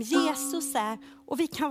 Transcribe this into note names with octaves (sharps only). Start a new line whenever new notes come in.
C#4 C5 C#6 E6